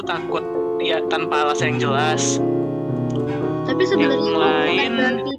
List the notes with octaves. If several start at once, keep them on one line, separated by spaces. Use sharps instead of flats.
F3 F#4
A4
F#3
F3
A4
A4
F#4
A4
B2 F#3
F#3
G#3
F3
C#4
F3
D#3 F4
F4
B2
D3 F#4
D#3 F#4
E3 D#4
E3 G#3
G#3
C4
F3
F#3 C4
C4
C3